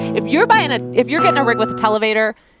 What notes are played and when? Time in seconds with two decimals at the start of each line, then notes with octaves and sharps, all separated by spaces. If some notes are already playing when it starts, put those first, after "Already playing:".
Already playing: A2 E3
0.54 B2
1.18 B2 E6